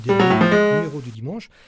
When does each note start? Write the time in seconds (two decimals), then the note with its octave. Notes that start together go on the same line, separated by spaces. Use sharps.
0.09 G3
0.20 F#3
0.30 A2
0.41 F3
0.51 G#3